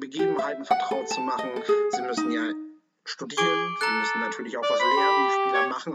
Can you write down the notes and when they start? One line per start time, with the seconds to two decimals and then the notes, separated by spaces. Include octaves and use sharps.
0.19 G4
0.39 E5
0.71 F#5
0.91 A4
1.11 A5
1.39 D#5
1.56 A4
1.69 G#4
1.93 F#5
2.17 D#4
3.37 G#4 C#6 D6 D7
3.81 A4 A#5 F#6
4.62 D5
4.80 C5 B5
4.97 G4
5.54 C#5